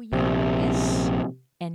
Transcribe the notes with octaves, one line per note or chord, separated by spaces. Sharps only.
A#1 C3